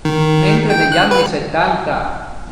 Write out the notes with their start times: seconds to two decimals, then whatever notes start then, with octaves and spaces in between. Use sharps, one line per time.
0.05 D#3
0.70 G5
0.92 F#6
1.11 B4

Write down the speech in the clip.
Mentre negli anni 70